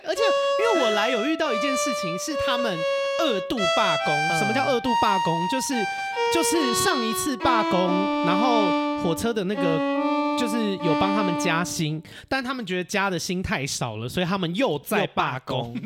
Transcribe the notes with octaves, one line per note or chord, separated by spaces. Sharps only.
C#5
E5
D5
C#5
C#5
E5
G5
A#5
G5
A#4
F#4
E4
D4
C#4
D4
D4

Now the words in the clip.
而且因为我来有遇到一件事情，是他们二度罢工。什么叫二度罢工？就是就是上一次罢工，然后火车的那个。就是有帮他们加薪，但他们觉得加的薪太少了，所以他们又在罢工。